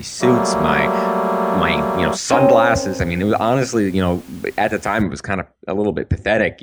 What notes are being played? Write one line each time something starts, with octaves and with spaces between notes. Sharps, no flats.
F#3 G3 A3 A#3
C4 C#4 D#4 A#4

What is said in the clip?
suits, my my you know sunglasses. I mean it was honestly you know at the time it was kind of a little bit pathetic.